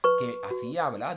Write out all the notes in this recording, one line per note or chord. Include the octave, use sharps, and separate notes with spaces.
B4 C#6
F#4